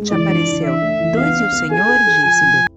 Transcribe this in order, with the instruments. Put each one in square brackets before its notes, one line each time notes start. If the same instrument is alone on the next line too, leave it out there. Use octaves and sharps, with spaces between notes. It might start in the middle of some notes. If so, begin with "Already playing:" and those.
Already playing: [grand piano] G#3
[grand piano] E3 [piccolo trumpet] D5
[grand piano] D4
E3
[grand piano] D4 [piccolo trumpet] E5
[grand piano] A3
E3
[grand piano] B3 [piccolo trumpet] F5
[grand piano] D4
B3
[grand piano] G#4 [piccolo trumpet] G#5
[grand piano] G#4
G#4
[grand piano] F3 [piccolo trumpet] G#5
[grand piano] F3